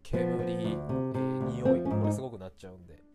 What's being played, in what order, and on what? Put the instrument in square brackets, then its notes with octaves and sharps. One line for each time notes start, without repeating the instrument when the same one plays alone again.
[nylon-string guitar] F3 B3
F3
D2
C3
C3
D2
F3 C4
C#4
G#2
D#4